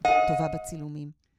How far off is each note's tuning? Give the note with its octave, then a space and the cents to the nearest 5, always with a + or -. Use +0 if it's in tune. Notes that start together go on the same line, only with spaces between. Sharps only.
D#5 +20 F#5 -35